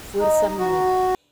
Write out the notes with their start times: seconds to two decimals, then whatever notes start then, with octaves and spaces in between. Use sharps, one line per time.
0.20 D#4
0.59 F#4